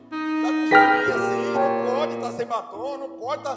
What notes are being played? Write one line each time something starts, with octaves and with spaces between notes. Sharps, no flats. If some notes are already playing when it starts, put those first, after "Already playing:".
D#4
G#4 B4 G5 F6 A#6 B6
A#2 G4
C#5 G5 A5